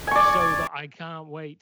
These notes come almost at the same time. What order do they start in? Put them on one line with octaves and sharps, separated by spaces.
G#5 C#6 D5